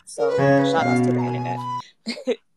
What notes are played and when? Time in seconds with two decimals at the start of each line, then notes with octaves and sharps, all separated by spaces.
0.18 A#4
0.29 B4
0.39 C#3 C#5
0.59 B4
0.79 B2 F5
1.18 A#5
1.21 G#5
1.57 B5